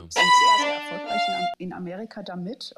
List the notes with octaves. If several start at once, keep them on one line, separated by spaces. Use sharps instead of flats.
B5
D4
F5